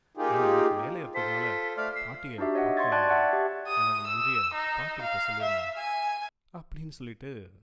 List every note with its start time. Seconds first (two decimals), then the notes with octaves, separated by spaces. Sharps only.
0.17 A#3 D#4 F4 G4 G#4
1.15 F4 A4 C5 B6
1.77 A3 D5 F5 F6
1.95 E6 C7
2.38 D4 D#4 F#4 G4 E5
2.55 C#5 D#5 E5 F#5
2.77 C6 C#6 G#6 A6
2.92 D5 G5 A5 F#6 G#6 A6
3.09 E5 F#5 A5 C#6 F#6 G#6
3.33 G4
3.68 D#6
4.07 E6
4.55 D#4
5.02 F5
5.42 E5
5.77 G#5